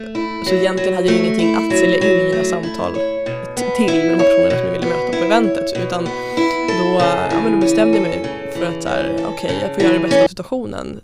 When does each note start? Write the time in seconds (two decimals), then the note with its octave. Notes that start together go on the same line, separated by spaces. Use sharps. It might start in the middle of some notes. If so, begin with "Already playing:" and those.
Already playing: A3
0.15 E4
0.46 F#3
0.77 F#3
1.08 A3
1.39 E4
1.70 F#3
2.01 F#3
2.32 A3
2.63 E4
2.95 C#5
3.26 B2
3.57 B3
3.88 E4
4.19 C#5
4.50 B2
4.82 B3
5.13 E4
5.43 C#5
5.75 B2
6.06 B3
6.37 E4
6.68 A4
7.00 C#3
7.30 E3
7.61 C#4
7.93 A4
8.24 C#3
8.55 E3
8.86 C#4
9.18 A4
9.49 C#3
9.80 E3
10.11 C#4